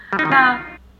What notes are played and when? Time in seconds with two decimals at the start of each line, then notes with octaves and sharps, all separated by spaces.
0.13 G3
0.19 D#4
0.25 D#3
0.32 F4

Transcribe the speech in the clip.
那